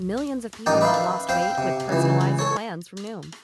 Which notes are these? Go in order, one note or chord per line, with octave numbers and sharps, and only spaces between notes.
A1 D#4 A#4 D5 G5
B4 E5 F5
C4 C5 F5 G5
C3
C#2 E3
A4 C#5